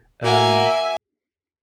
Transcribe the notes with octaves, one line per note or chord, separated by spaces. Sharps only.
A#3 F#4 E5 F#5 G#5